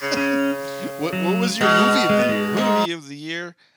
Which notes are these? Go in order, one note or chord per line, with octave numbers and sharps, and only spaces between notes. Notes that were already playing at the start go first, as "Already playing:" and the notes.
Already playing: C#3
C#4
F#3
B2 G#3
G#3
B3
G#3
G#2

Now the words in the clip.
what what was your movie of the year Movie of the year,